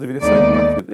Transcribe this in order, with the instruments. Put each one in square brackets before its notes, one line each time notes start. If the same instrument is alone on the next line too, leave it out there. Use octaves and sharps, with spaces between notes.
[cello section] D#2 D3 G#3 B3 D#4 D5